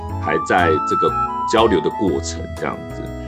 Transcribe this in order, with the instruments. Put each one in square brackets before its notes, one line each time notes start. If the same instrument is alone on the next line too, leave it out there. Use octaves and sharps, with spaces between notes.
[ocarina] D6
E6
B5
A5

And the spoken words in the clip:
还在这个交流的过程这样子。